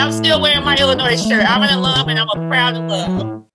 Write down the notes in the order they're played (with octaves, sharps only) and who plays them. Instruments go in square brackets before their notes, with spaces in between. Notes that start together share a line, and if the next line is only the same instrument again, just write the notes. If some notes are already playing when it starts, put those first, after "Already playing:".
Already playing: [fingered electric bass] A2
F#2
E2
E2
F#2
G#2
D#3
E3
A3
A3
F#3
G#3
F#3
E3
C#3
D#3
E3
F#3
A2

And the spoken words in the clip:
I'm still wearing my Illinois shirt. I'm an alum and I'm a proud alum.